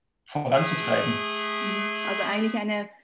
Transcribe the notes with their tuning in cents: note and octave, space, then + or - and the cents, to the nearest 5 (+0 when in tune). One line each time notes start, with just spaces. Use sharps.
A3 -30 G#4 -15